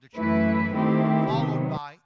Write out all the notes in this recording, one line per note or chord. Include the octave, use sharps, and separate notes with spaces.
F#2 E3 A3 E4 B4
D#3 A3 C4 E4 G4
C3 D#3 F#3 B3